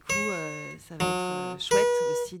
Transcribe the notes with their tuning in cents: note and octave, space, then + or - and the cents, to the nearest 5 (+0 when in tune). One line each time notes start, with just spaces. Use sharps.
C#5 -35
F#3 -35
B4 -35